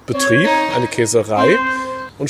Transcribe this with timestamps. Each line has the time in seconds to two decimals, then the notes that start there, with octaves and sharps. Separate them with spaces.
0.14 C4 C#5
0.44 D#4
1.37 C4 C5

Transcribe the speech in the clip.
Betrieb, eine Käserei und